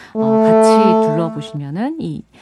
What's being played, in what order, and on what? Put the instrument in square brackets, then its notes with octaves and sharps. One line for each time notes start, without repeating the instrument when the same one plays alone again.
[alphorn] A3